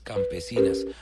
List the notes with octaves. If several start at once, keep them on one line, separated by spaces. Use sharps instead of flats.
B4
C#4 G4 A#4 B4